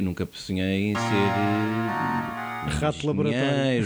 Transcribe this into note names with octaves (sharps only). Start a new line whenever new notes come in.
A#2 G3 F5 A#5
D#4 F#4 A5
G#4 F#5